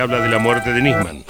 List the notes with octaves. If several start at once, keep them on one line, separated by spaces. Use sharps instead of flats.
A2 E3 E5
G5
A2 E3 E5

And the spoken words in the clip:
habla de la muerte de Nisman.